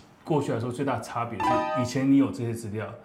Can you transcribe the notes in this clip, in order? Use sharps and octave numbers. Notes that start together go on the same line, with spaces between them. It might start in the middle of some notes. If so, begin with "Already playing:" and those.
D#5 G5 A5 B5 D#6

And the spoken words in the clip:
过去来说最大的差别是，以前你有这些资料，